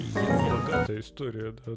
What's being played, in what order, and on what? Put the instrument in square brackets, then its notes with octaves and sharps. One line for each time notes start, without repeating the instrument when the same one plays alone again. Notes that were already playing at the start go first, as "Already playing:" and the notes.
[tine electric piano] G3 G#3 C#4 F#4 A#6
F2 B2 E3 A#3 C#4
A#5
D#6
A#1 E2 B4 F#5 F6